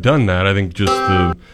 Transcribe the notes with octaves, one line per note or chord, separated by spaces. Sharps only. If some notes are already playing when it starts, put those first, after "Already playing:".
C4 G4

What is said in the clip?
done that. I think just the